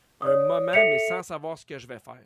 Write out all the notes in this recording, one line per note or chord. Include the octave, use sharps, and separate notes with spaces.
C#5 D5 D#6
A4 E5 B6 C#7 F7